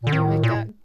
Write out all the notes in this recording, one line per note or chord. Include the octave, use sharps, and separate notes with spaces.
A#2 D3
A2 D#3
A#2